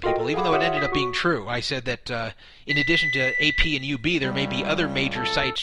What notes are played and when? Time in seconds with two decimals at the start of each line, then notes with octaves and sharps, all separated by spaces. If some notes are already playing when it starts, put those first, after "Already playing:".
0.04 F4 F#4 A4 A#4 D#5 G5
0.20 A4
0.34 G#4 F5 F#5 B5 D6
0.52 F4 G4 C#5 E5 F#5 D#6
0.77 D#6 B6
0.92 F#4 C#6
2.69 B6
4.21 C#2 G3
5.15 A4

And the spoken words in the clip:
people, even though it ended up being true, I said that uh, in addition to AP and UB, there may be other major sites